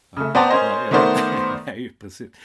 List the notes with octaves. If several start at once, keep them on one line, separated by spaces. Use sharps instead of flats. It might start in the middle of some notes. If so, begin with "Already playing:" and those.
C#3 A3
B3 C5 D5 G5 A5 A#5
C#4 A#4 C5 D#5
D#3 A3 B3 A#4 C5 D5